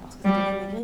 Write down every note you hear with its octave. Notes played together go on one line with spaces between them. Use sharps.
G3